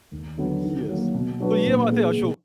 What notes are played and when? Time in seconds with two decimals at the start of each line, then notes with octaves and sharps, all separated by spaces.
0.11 D#2
0.38 D3 F#3 B3
0.63 D#3
0.89 F#3 A#3
1.15 B2
1.40 F#3 D4 F#4 B4
1.66 A#2
1.91 G#3 B3
2.18 B2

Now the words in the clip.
था। Yes yes. तो ये बात है अशोक